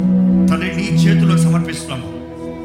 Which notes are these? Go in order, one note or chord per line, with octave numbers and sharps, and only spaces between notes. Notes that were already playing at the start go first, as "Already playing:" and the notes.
Already playing: F#3
E3